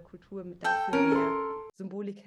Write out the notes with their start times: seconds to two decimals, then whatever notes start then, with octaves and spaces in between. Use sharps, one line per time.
0.64 A4 G5
0.93 C#4 A#4 D7
1.12 A4 C6